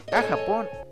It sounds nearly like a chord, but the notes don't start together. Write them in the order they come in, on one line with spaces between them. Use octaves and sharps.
D#5 C#5 A4 G#5